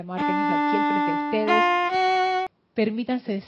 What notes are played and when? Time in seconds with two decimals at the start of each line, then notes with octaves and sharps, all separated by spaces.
0.17 D4
1.47 F4
1.92 F#4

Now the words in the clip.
amado Arcángel Zadkiel frente a ustedes. Permítanse